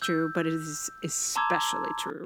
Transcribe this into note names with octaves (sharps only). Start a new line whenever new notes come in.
E6 G6
A5 A#5 C6 D6 E6 G#6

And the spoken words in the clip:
true, but it is especially true